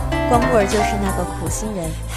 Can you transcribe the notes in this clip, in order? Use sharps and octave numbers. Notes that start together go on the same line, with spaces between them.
D4 E4
B2 D#3 C4
G#2 B3 F#5
A#2 F5 G5
A#2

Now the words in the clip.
光棍就是那个苦心人，